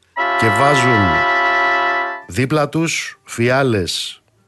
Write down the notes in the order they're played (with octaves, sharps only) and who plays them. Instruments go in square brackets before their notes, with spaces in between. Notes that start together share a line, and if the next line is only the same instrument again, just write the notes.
[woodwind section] C#4 F4 G4 E5 A5 B5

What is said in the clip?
και βάζουν δίπλα τους φιάλες